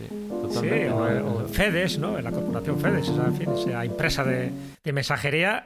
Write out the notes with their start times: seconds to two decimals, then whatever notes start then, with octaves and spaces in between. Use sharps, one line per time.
0.10 G#3
0.30 B3 D4 F4
0.50 G#3
0.69 B3 D4 F4
0.89 A2
1.09 G#3 D4
1.29 A2
1.49 G#3 D4
1.69 F2
1.88 F3 G#3 D4
2.08 F2
2.27 F3 G#3 D4
2.48 F#2
2.67 D3 F3
2.87 F#2
3.07 D3 F3
3.27 F#3
3.46 A3 F4 B4 D5
3.65 F#3
3.86 A3 F4 B4 D5
4.06 C#3
4.25 F#3 A3 C#4 F#4
4.45 C#3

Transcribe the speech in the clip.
Totalmente. o, en FEDES, ¿no? En la corporación FEDES, esa, en fin, esa empresa de, mensajería.